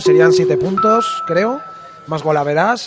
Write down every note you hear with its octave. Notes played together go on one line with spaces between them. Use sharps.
F#4
E6